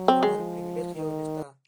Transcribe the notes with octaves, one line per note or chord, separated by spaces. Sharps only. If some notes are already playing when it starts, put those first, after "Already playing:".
Already playing: F#3
C4
G#3
F3
D#3